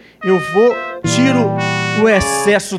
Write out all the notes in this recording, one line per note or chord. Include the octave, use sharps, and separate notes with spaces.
D#5
F4 C5 E5
A#2 E3 G3 F4
F#4
C#3 C#5 D5 G#5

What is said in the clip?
Eu vou, tiro o excesso